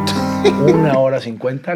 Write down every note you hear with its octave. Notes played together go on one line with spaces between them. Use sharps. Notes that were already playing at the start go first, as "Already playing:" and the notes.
Already playing: G2 D#3 G3
C4
G3
A4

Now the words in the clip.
Una hora 50.